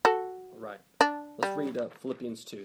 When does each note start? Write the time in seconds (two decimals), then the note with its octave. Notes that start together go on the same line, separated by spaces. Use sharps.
0.05 F#4 A4
1.01 D4
1.43 G3